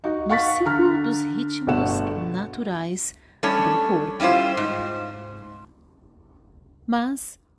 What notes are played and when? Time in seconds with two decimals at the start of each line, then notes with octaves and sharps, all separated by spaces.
0.04 D#4 F#4
0.30 F5 F#5 C#6 A6 B6
0.65 D3 A#5 F6
1.67 G1 B2 A3 C#5 F#5 E7
3.43 G3 A3 C#4 D4 C#5
4.20 G3 C#4 E4 F4 C5
4.57 G#2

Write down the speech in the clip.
no ciclo dos ritmos naturais do corpo. Mas